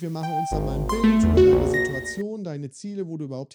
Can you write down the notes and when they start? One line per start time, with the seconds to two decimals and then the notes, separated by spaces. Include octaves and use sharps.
0.23 G5
0.51 G#1
0.89 C6
1.04 A3
1.23 E2
1.37 F#4
1.53 A#1
1.74 A#6